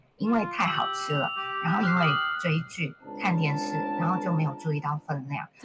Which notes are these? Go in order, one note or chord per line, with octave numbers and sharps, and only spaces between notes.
F4
G4 E6 F#7
F7
G4
F6 F#6 C7
D#6 F6 F#7
C#2 C4 D4 A#4 A5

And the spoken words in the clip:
因为太好吃了，然后因为追剧看电视，然后就没有注意到分量，